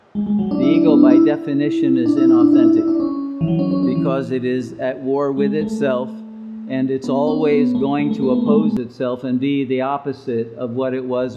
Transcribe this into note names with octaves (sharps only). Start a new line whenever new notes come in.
G#3
G#3
F#3
D4
E4
D4
B3
D4
E4
D4
E4
E4
D4
E4
E4
E4
D4
C#4
E3
F#3
C#4
C#4
C#4
E3
G#3
A3
B3
C#4
B3
A3
A3
A3
B3
A3
G#3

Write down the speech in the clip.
The ego, by definition, is inauthentic because it is at war with itself and it's always going to oppose itself and be the opposite of what it was